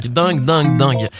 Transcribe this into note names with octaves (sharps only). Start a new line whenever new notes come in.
G#3 C5
A#5 B5 F6
E3 D#4 F5
A#4 C5 E5 A#5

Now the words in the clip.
dingue, dingue, dingue, dingue.